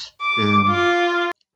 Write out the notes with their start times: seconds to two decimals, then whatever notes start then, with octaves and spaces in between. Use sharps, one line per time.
0.21 D6
0.68 F4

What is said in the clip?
ähm,